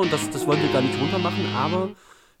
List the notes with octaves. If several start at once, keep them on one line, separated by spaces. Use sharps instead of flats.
G#2 D#3 D#4
D#3 D#4
F#4
F3 F4
G#2 G#4
F#3 F#4
G#3 G#4
G#3 G#4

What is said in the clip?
und das, das wollen wir gar nicht runtermachen, aber